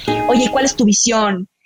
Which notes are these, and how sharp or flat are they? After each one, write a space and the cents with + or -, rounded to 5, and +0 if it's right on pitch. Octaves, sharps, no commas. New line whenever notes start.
D#4 +0 G#4 +0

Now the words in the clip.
oye, ¿cuál es tu visión?